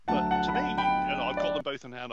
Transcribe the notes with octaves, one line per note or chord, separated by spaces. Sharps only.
D2 D3 F#3 A3 F#5 A5
F#5 A5
B5
F#5 A5
G5 B5
D5